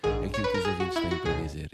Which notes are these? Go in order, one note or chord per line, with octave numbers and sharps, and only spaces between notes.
A#1 G#2 D#3 G#4
C#5
B4
A#4
G#4
F#4
E4
F#4
C#2 B2 G#4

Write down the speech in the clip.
aquilo que os ouvintes têm para dizer.